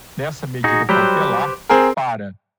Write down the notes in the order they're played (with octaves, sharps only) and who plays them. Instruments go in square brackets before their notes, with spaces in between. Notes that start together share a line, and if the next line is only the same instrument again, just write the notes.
[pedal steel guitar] D#4 F#4 G#4
[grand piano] F#3 G3 [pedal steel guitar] G4 B4 C5
[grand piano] C4 G#4 A#4